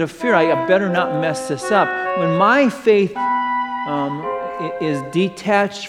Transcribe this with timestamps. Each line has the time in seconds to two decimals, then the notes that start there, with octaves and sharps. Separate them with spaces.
0.20 E4
0.87 C4
1.61 F#4
2.05 C#5
3.15 B3 G5 B5 F#6
4.23 G#4 C5 F5 C6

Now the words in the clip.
of fear. I, I better not mess this up. When my faith um, is detached